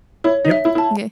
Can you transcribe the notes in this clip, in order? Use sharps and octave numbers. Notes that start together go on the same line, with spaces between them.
E4 C#5
D#4
E5
E4
E4 A5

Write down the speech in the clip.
Yep. Okay.